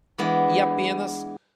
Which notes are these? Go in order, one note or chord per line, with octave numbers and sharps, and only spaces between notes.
E3 G#3 B3 D4 E4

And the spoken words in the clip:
e apenas